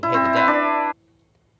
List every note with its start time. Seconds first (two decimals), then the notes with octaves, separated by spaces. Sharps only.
0.03 E4
0.14 C4
0.25 E5
0.36 B4
0.48 D4